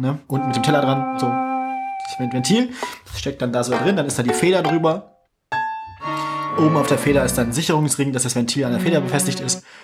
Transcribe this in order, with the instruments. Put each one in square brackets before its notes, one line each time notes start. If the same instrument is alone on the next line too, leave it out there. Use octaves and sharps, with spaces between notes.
[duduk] C4 [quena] G5
[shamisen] B5
D#3 A#3 C4
F#4 A4
C5 F5 G5
[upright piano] A5 G#6
[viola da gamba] D3 D4 D#4 [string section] A#5 F6 [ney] C#6
[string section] A2 D3 F3 [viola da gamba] A3 B3 D5
[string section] B1 F#2
[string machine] F#3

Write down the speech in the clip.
ne, unten mit dem Teller dran, Ja. so. Das Ven- Ventil, das steckt dann da so drin, dann ist da die Feder drüber. Oben auf der Feder ist dann ein Sicherungsring, dass das Ventil an der Feder befestigt ist.